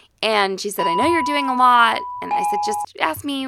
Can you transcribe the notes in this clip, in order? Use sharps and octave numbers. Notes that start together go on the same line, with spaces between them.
B5
G#5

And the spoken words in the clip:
and she said, "I know you're doing a lot," and I said, "Just ask me